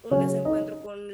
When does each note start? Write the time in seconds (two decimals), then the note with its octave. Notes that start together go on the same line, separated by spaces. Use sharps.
0.11 C#3 F#3 C#4 C#5
0.45 D#4 D#5